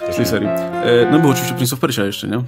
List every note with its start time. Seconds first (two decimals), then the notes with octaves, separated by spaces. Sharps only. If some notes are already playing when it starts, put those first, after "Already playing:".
Already playing: F4 D#5
0.17 C#4
0.44 F3 E5
0.73 F4 F5
1.01 F3 F#5
1.29 F3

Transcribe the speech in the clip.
z tej nie. serii. E, no był oczywiście Prince of Persia jeszcze, nie?